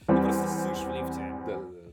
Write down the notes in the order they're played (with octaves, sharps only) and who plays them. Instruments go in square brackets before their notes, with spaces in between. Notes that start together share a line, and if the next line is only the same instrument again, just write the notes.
[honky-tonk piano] E2 G3 C4